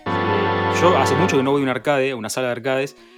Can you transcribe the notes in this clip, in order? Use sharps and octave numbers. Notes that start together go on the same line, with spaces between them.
G2 F3 B3 C#4 A4